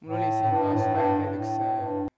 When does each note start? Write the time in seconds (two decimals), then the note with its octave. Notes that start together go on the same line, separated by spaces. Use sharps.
0.08 A2
0.42 A2
0.51 G2
0.72 A2
0.94 G2
1.37 A2
1.58 A2
1.80 G2